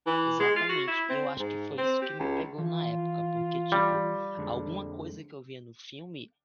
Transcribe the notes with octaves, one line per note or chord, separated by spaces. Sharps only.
E3
G#3
F4
F#4
E4
C4
G#2
C4
G4
C#2
E3 F3 F4
G3
F2 D3 G#3